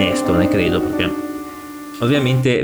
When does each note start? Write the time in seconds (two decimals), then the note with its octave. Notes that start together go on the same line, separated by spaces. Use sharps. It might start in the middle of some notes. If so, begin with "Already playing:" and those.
Already playing: C4 D4
0.11 C4
0.25 D#4
0.38 D4
0.52 D#4
0.65 F#4
0.79 F#4
0.93 D4
2.14 C4